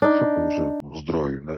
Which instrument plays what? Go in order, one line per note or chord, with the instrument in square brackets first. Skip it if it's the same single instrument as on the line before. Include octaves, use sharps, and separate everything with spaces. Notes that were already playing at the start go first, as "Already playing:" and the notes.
[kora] D4 D#4